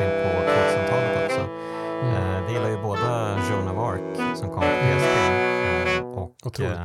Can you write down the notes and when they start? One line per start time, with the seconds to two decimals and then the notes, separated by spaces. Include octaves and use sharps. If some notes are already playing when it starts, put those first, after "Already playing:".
Already playing: G2 E3
0.47 D3 D4
1.29 A2 C3 E3 C4
1.70 A3
2.53 B2 B3
2.94 F#2 E3 A3 A4
3.36 B3 B4
4.19 B3 B4
4.60 B2 D3 F#3 D4
5.02 E3 E4
5.85 F#3 F#4